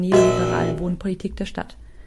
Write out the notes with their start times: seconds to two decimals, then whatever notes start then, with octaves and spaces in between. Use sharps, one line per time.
0.12 A#1 F#4 D#5 E5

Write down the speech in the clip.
neoliberalen Wohnpolitik der Stadt,